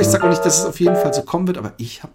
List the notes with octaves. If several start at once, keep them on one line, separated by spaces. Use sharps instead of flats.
G#2 E4 D5
A#4 C#5 E5 A5 D#6 F6
G#4 D5 E5 G5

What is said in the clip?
Ich sage auch nicht, dass es auf jeden Fall so kommen wird, aber ich habe